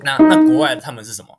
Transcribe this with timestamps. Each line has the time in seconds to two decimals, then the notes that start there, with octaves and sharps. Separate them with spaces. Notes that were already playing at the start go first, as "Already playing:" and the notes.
0.19 D#4